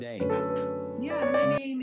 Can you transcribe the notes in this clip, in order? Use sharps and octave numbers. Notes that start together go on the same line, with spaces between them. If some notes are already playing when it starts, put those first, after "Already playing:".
F#2 D3 A3 C#4 B4
A4
A4
B4
D5
C#5
D5
C#3 G#3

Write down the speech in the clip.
Dei. Yeah, my name